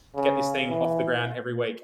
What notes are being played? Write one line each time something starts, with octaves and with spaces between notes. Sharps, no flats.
C#3
E3